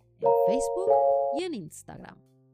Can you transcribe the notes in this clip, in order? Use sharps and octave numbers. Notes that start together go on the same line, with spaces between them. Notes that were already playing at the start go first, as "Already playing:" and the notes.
A#4 C#5 F5 A#5
A4 C#5 F5 G#5